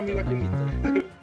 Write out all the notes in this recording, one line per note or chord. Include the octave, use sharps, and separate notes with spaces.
A#1
B2
F#2
C#3
B1
C#4